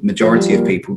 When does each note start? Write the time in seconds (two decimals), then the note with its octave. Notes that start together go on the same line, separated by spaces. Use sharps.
0.21 F3
0.36 G3
0.50 A#3